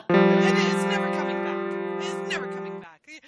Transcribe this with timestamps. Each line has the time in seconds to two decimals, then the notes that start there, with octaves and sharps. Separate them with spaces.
0.09 F3 G3